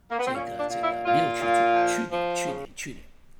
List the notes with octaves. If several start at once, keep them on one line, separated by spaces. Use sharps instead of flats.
A#3
B3
C4
A#2 C#4
D4
A#2
E4
A#2 F4
A#2
F3
F3
C#3